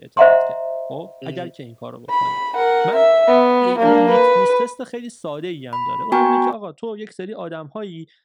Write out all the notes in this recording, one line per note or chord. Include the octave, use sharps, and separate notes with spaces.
C5 D#5 E5 F#5 A#5 C6
B5
A#4 F#5
E5
B3
A#3 D4
B4
B5
B3 F#4 G5 G#5 A#5 C#6